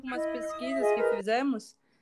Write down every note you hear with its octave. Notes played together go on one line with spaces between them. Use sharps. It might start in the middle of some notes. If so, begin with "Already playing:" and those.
E4 D#5
D#6
E5
F4 G#4 D#5
A#4 B4